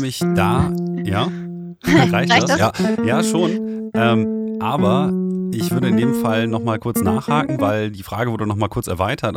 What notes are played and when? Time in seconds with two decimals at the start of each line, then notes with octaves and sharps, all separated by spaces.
0.21 F3
1.87 F3
2.79 F#3
2.84 A3
2.98 A#3
3.12 A3
3.95 A3
4.78 F#3
5.61 F3
5.71 F3
5.82 F#3
5.92 A3
6.02 A#3
6.96 A#3
7.06 A3
7.28 A#3
7.38 C#4
7.49 D#4
7.59 C#4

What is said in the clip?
mich da, ja, reicht Reicht das? das? Ja, ja, schon. Ähm, aber ich würde in dem Fall nochmal kurz nachhaken, weil die Frage wurde nochmal kurz erweitert.